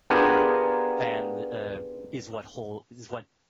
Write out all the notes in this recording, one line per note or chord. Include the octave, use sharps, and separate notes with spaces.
B3 D4 F4 G4 G#4 A#4